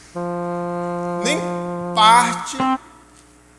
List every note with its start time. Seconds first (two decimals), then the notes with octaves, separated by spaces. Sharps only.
0.16 F3
2.60 C4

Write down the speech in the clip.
nem parte.